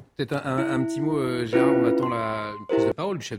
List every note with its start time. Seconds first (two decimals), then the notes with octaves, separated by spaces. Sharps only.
0.58 E4
1.53 C#4 E4 F4 B4
2.03 C6
2.69 E4 G4 A#4 C5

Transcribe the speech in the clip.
Peut-être un, petit mot, euh, Gérard, on attend la, une prise de parole du chef